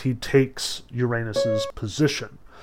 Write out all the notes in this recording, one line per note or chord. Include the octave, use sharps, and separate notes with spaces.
C#5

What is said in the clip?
He takes Uranus's position.